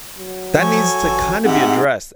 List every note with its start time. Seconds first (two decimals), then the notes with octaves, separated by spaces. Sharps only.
0.19 F#3
0.59 F3 A4 G#5 C#6
1.03 A1
1.45 G#2 C4 E4 G4 F#5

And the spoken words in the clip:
That needs to kind of be addressed.